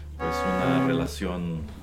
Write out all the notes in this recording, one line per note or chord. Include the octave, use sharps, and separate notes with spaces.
B3 C#4 C#5
C3